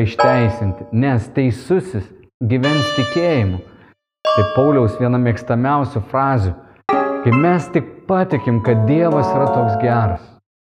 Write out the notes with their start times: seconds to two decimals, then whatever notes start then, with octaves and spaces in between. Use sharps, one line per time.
0.19 A#4 D5 G#5 B5
2.63 D5
4.25 D#5 C#6 D6
6.89 C#4 G4 G#4
7.32 C6 E6
8.31 B5
8.65 A3
9.11 F#3
9.46 F5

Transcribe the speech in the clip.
išteisinti, nes teisusis gyvens tikėjimu. Tai Pauliaus viena mėgstamiausių frazių. Kai mes tik patikim, kad Dievas yra toks geras,